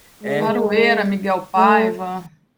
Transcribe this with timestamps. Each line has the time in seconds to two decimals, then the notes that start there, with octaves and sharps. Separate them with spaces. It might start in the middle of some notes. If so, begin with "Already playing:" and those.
0.23 G#3
1.57 A3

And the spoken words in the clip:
É. Marueira, Miguel Paiva.